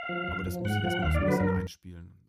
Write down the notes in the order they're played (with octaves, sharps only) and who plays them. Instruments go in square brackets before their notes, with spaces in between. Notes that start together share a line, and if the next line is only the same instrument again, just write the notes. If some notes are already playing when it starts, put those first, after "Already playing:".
Already playing: [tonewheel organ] F5
F3
F2
F3
G#2 F#5
F3 F#5
D#2 F5
D5
D3 F#3
B4
F#2 A#4